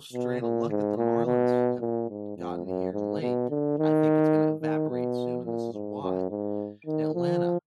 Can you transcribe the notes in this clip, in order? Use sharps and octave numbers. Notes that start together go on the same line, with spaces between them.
B2
A#2
G#2
A#2
B2
A#2
G#2
F2
F#2
G#2
B2
D3
D#3
D#3
B2
A#2
G#2
F#2
G#2
D#3
F3